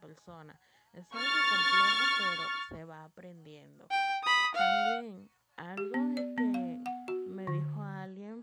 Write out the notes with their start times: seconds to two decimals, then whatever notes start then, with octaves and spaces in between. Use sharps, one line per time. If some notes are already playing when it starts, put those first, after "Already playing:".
1.15 C#6 F6 A6
3.91 G5
4.24 B5 D#6
4.54 F5 F#5
5.77 G4
5.94 B3
6.17 D5
6.38 B3
6.54 F5
6.86 F#5
7.08 F#4
7.47 D3